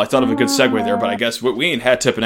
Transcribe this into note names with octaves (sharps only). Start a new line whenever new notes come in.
C4
D4
C#4
C4
A#3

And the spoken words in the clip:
I thought of a good segue there, but I guess we, we ain't hat tipping